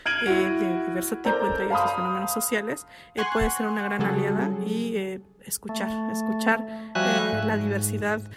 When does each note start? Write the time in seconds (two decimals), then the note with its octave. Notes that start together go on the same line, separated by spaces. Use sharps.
0.06 F6 G#6 D7 D#7 F#7
0.27 E4 F#4
1.25 A4 A#4 C5 D5 A#5 G6
1.70 F5 A5 B5 C6 D#6
3.18 F#5 G#5 C6 C#6 F#6
3.99 C#3 F#3 G3 G#4 A4
5.69 A3
6.95 F3 G3 F#4 E5 G#5 F#6
7.32 G#2